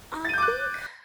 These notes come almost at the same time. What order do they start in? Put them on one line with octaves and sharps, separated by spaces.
A6 D#7 G6 D6 F#6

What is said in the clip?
I think